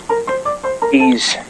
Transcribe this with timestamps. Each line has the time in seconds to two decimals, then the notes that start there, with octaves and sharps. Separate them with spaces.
0.09 A#4 A#5
0.27 C5 C6
0.45 D5 D6
0.64 C5 C6
0.82 A#4 A#5
1.00 A4 A5